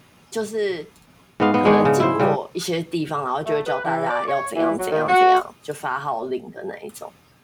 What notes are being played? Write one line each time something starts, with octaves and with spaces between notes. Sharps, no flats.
G#2 B3 F5
B3
G#3 D4 G#4 C#5
C#3
E4 C5
C#3 G3
A3
B4
E3
D5
C#5
E3
F#3
D#3
F#4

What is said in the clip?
就是可能经过一些地方，然后就会教大家要怎样怎样怎样，就发号令的那一种，